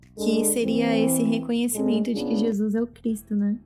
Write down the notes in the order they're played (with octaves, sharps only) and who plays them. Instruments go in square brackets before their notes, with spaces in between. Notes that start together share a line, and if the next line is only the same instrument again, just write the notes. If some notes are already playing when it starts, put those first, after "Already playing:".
[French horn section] G#3 D4 A4
E3 C4
A#2 G#3 C#4 A4
C#3 B3 C#4 D4 F4 G#4